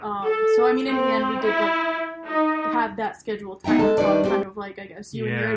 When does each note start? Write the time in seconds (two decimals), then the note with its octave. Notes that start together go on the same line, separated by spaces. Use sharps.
0.23 A4
0.86 C4
1.43 E4
2.25 D#4
3.64 B3 D#4 E5 G5 A#5
3.79 G#3 A4 A5
3.98 D#3 G3 D4 B4 D5
4.24 G3 C4 G4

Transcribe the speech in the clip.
Um, so I mean, in the end, we did like have that scheduled time to talk, kind of like I guess you and your Yeah,